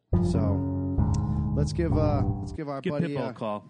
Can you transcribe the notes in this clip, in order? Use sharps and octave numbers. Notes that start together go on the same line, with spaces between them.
F1 G2 F3
F#2 C#3
D#1 D2 G#2
E1 A1 G2